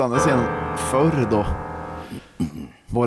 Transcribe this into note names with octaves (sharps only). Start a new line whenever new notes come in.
E1 D#2 A4 B4 C5 D6